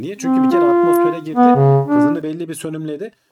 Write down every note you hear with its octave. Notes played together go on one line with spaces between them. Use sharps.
C4
F4
B3
C#3
D4